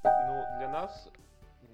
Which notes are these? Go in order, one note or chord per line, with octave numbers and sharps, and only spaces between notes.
D#5 F#5 G5